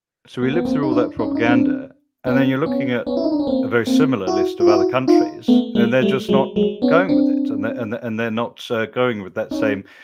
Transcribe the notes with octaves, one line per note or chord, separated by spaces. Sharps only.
A#3
B3
A#3 C4
D#4
D4 E4
C#4 D#4
D#4
C4 D4
B3 C#4
B3 C#4
B3 C#4
E4
D#4
D4
C#4
A#3 C4
A#3 C4
E4 F#4
F4
E4 F#4
D#4 F4
A3 B3
G#3 A#3
G3 A3
F#3 G#3
F#3 G#3
B3 C#4
C4 D4
C#4 D#4